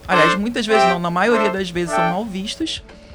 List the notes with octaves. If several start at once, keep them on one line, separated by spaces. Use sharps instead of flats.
D4 A4 C5
C4 G4 E5 G5
D4 A4 C5 E5
D4 A4 E5 G5